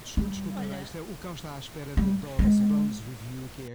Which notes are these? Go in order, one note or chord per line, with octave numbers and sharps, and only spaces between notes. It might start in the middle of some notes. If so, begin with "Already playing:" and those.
G3
G3
G3
G#3